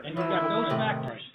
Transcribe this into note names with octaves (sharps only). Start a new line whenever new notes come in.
E3 E4 E6
A2 C3 D#3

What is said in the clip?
And you've got those factors.